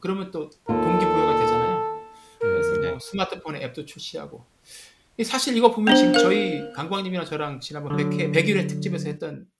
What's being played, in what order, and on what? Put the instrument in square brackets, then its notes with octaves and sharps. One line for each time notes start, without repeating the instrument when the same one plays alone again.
[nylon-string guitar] D#2 A#3 F4 [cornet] A4
[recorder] A#4
[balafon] B3 D4 C5
A#4 F5
[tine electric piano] D3 F#3